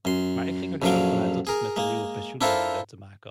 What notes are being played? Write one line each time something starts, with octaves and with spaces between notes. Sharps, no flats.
F#2 C6
A#1 F#2 D3 F#3 F5 D6
G#4 A#4
G#3 A#3
D4 E4 F4 A4 A#4 C5